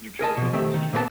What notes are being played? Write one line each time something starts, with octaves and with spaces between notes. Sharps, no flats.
G#4 A#4 D#5 A5
B2 F3
D#3 A3 C4 G4
D#3
A#2 A#3 B3 B4 A5